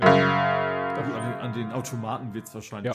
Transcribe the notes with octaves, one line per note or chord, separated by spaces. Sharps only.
F#2 C#3